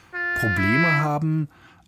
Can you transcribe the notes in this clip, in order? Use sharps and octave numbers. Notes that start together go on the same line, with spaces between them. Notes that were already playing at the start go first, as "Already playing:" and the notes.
F4
E4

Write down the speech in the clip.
Probleme haben